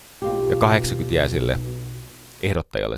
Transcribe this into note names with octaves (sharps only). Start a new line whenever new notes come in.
B1 B2 A#3 F4 G4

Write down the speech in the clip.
Ja 80 jää sille ehdottajalle,